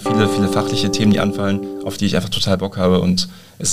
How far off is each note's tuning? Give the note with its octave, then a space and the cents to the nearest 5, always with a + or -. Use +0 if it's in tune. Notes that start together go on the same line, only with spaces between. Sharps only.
D4 +5 G4 +0 C5 -10